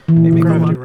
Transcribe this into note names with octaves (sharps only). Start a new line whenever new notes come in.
E3
A#2
D3
A#2